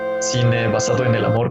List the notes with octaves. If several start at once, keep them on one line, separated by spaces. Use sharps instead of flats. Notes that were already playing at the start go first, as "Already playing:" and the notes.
Already playing: A2 F3 C5
D2 D3 F3